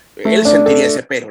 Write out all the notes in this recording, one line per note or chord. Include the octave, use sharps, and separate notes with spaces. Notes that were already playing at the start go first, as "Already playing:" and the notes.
A3
D4
A4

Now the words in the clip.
Él sentiría ese pero.